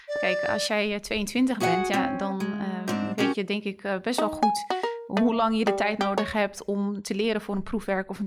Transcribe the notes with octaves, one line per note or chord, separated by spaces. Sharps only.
D5
F#4 G#4 B4 E5 F#5 G#5
C4 C#4
G#3
G#2 C4 D4
C#4 F#4 G4 A#4
D#4
G#5
F#4
A#4
A3
G3
G4
C#5